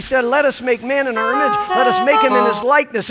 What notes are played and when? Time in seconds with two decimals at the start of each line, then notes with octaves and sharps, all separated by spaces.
1.16 C5
1.33 G#4
1.70 F#4
2.12 A4
2.30 G#3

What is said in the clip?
said, Let us make man in our image. Let us make him in his likeness.